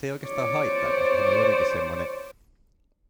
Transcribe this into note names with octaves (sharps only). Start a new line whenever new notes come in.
C#5 D5
C5